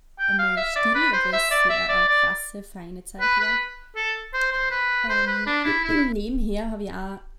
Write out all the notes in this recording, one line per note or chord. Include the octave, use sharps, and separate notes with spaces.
G5
F5
E5
D5
B4
C5
E5
D5
E5
D5
D5
B4
B4
A4
C5
C5
B4
C5
B4
D4
E4
E4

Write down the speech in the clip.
einmal still, obwohl es sehr eine klasse, feine Zeit war. Ähm, nebenher habe ich auch